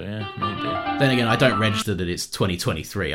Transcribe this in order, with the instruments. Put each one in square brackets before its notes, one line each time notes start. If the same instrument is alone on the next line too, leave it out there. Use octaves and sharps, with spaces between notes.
[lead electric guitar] G4
[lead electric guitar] F4 [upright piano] D6
[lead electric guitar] D4
E4
[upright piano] F5
[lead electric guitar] D4 [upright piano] G5
[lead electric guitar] C4
[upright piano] D6
[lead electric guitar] A3
[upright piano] E6
[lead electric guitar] A3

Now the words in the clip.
Yeah, maybe. Then again, I don't register that it's 2023.